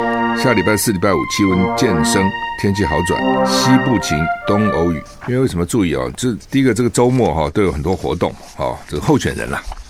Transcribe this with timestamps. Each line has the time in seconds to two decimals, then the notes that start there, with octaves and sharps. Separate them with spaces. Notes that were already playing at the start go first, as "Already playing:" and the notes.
Already playing: A#2 A#3 A#5
1.03 C6
1.46 A#2 A#3
1.87 A#5
2.72 A#5
3.14 C3 G3 C4
3.56 A#5
3.99 F5
4.41 D5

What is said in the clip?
下礼拜四、礼拜五气温渐升，天气好转，西部晴，东偶雨。因为为什么注意啊、这第一个，这个周末哈、都有很多活动啊、这个候选人啦。